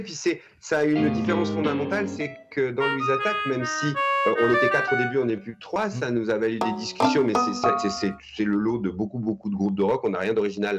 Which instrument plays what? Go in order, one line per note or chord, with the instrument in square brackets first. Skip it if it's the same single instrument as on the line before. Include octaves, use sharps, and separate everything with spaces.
[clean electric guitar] B1 F#2 A3 B3 G4 F5
G#2 G#3 D#4 G4 A#4
G2 A#3 C#4 D4 G#4 C5
E5
[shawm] A#4
D#6
G#4
D#4
C#5
D#4
D5
G4
F#5
[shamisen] F#3
C4 D4 F5
[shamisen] B3 [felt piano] D#6
[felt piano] F5 C#6 D#6